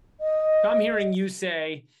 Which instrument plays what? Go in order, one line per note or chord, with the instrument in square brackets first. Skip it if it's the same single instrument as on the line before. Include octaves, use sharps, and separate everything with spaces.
[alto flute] D#5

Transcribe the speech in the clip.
So I'm hearing you say,